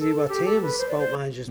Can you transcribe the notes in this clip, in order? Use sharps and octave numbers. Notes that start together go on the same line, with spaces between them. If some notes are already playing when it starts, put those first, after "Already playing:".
Already playing: A4
G4
A4
B4
C5
D5
C5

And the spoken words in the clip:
to see what teams both managers